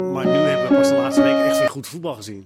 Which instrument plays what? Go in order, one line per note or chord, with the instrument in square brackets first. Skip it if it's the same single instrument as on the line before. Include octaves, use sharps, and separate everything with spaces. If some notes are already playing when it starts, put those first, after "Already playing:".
Already playing: [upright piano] F#3
[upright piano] F#3 [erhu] D#5
[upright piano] C#4 [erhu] C#5
[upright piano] C#4 [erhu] D#5